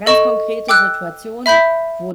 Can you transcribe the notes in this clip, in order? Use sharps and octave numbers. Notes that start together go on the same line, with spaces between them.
A4 D#5 C#6 E7
G5 D6 E6 F#6
E5 B5 G6 B6